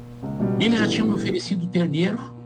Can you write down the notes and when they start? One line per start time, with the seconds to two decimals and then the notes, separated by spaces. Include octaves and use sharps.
0.22 C#2
0.40 B2 G3
0.58 A#1
0.77 A2 E3 G3 B3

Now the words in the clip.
Ele já tinha me oferecido terneiro,